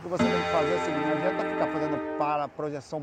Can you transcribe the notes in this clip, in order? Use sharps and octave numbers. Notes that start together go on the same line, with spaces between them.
F2 G4 A4
D#4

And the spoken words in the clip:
que você tem que fazer é o seguinte, não adianta ficar fazendo para projeção